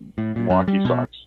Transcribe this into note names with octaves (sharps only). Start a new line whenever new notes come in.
A2
A#2
F#2
G3
B2